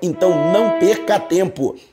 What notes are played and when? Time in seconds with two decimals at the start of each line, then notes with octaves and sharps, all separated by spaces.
0.16 E4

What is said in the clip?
Então não perca tempo